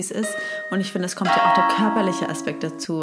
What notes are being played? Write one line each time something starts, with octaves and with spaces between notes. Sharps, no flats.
D#5
C#4 E4 F5 G5 A#5